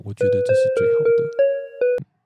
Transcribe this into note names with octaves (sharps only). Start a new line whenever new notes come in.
B4
C5
A#4
A#4
C#5
B4